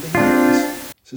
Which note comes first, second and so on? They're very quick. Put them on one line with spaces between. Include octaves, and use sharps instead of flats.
F4 D4 C4